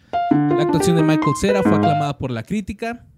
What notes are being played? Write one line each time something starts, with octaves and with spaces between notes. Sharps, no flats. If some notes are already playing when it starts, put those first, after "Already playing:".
F5
D3
F4
D4
G4
D#4
C6
B4
G#2
F5